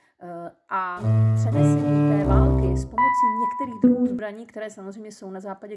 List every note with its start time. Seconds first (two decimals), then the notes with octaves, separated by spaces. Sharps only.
0.99 A2
1.53 D3
1.83 D3
2.25 C2
2.98 B5
3.84 B3